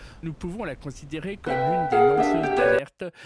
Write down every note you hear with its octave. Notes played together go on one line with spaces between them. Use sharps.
B4 E5 G5
G#4 A#4 F5 F#5
D4 G4 E5
G4
G4 B4 C#5 D5